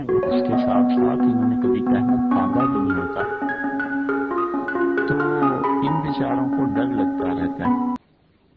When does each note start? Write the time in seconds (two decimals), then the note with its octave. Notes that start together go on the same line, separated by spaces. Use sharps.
0.09 F#4
0.23 C#5
0.31 B3
0.53 B3 D#5
0.76 B3
0.97 F#4
1.20 B3
1.43 B3
1.64 F#4
1.87 B3
2.09 B3
2.31 C#4 C#6
2.53 C#4
2.60 D#6
2.75 G#4
2.90 F6
2.98 G#4
3.20 G#4 F#6
3.42 C#4
3.49 G#6
3.64 C#4
3.80 F#6
3.86 C#4
4.09 G#4 F6
4.31 F4
4.38 D#6
4.54 C#4
4.68 F#6
4.75 F4
4.97 G#4 F#6
5.20 F4 F6
5.42 C#4 D#6
5.64 G#4 B5
5.87 C#4 A#5
6.09 C#4
6.31 C#4
6.53 C#4
6.76 C#4
6.98 C#4
7.20 G#4
7.42 C#4
7.65 B3 B5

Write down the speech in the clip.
اور اس کے ساتھ ساتھ انہوں نے کبھی تحمد باندھا بھی نہیں ہوتا۔ تو ان بیچاروں کو ڈر لگتا رہتا ہے